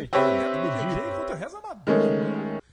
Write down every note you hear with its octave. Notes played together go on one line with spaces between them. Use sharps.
C4 G4 B4 C#5 E5
D#3 G#3 A3 C#4